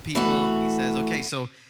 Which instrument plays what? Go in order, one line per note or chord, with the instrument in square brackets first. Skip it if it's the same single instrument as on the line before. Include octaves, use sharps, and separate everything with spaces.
[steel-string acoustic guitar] E3 A3 F#4